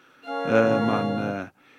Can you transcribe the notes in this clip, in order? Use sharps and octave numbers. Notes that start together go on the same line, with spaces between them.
C#4 A#4 F5
B2 D#3 B3